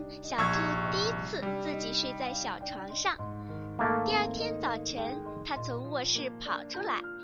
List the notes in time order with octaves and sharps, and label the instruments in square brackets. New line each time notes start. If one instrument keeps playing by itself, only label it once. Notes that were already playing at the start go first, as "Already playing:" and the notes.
[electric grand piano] A#1 C#6 E6 G#6
G3
[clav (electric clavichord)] A3 A#3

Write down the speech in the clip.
小兔第一次自己睡在小床上。第二天早晨，它从卧室跑出来，